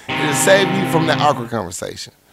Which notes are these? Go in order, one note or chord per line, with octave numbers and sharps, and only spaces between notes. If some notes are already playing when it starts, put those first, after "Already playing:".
C3 D#3